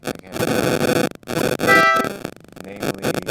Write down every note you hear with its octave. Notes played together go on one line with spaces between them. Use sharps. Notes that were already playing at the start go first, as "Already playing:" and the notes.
G4 E5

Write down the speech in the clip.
am. Namely,